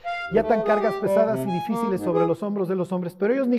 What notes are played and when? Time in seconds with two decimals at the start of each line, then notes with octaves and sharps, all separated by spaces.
0.06 F5
0.26 D#2
0.41 A3
0.64 G#4
0.79 G4
1.03 G3
1.27 C3
1.48 G#5
1.68 A#3
1.96 G#2
2.13 G#4